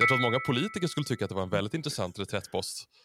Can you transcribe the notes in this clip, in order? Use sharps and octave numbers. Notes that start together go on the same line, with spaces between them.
E6 B6 C#7